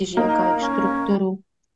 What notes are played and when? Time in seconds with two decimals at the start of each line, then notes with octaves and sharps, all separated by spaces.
0.16 A#3 D#4
0.62 C#4